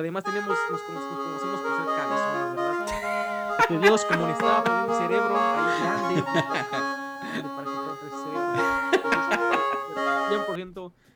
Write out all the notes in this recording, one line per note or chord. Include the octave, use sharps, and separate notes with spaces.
G#4 G#5
G#4 A#4
G#4
C#4
G#4
C#4
C#4 A#4
G#4 D#5
G#3 C#5
F4
F4 D#5
F5
G#3
A#5
G#3 F5
G#3
G#4
G#3
G#4 D#5
A#3
A#3 C#5
A#3 A#4
A#3 G#4
A#3 A#4
G#4 C#5
F4 F5
C#4 G#5
C#4 C#6
C#4 A#5
G#4 G#5
C#4 G#5
C#4
C#4
C#4
C#4 G#4
G#4
C#4
F4
C#4 A#4
C#4
C#4 A#4
F4
A#4
G#4 C#5
G#4
C#4 D#5
F5
G#4 D#5